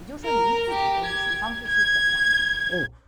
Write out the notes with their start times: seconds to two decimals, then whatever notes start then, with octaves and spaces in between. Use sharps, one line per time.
0.24 A#4
0.69 G4
1.05 G#6
1.68 G#6